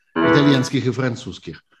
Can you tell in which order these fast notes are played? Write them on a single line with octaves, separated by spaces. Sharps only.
E2 A3 E3